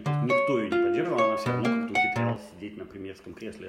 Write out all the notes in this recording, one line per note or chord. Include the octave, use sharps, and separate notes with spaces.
D3
C#5
F4
C#5
B2
A#3
F#5
A#2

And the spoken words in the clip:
То есть никто ее не поддерживал, она все равно как-то ухитрялась сидеть на премьерском кресле.